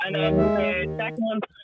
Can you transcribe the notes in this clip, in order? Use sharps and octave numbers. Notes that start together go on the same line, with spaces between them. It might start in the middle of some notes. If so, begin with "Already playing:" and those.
D#3
D#2 E5
G#3 E5
D#2
D#2
D#3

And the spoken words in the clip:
And then the second one,